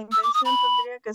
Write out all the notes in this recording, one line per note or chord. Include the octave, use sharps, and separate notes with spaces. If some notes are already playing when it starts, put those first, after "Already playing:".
E6
D6
D#6
B5